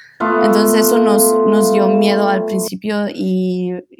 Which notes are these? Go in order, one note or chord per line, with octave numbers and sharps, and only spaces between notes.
A3 B3 F4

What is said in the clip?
Entonces eso nos, nos dio miedo al principio y,